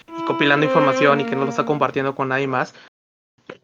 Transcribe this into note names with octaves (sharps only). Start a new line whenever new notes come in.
E4
C4
A#3